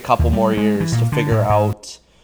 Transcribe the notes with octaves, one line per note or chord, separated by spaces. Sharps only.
D#2
G3
G#3
E3
A#2
D3
A2
G#2